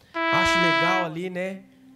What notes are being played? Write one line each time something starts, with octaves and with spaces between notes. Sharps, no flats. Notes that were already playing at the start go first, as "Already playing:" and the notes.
E4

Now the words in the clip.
Acho legal ali, né?